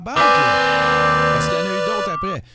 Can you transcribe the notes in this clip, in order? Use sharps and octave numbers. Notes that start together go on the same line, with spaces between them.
D#2 C4 B4 D5 G#5 D6 F6 B6